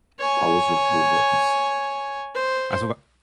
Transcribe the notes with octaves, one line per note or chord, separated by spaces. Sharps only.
C#5 G#5
C5